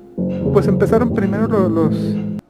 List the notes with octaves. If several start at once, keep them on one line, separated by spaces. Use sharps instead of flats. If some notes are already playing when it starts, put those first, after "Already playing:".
F#1
E2 C#3
F#1
E2 C#3
A1
G#2 E3 A3
A1
G#2 E3 A3
G#2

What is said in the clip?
pues empezaron primero los,